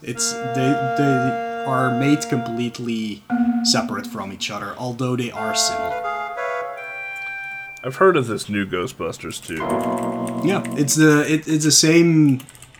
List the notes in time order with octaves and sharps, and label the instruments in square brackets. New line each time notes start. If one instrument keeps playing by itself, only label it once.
[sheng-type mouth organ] A#3 F5
[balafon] A#3 B3
[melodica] A3 F5
B4 F5
G#4 F5
B4 C#5 E5 F5
G5
[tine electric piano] B2 F#3 A#3 E4 C6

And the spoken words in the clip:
It's they they are made completely separate from each other, although they are similar. I've heard of this new Ghostbusters 2. Yeah, it's the it, it's the same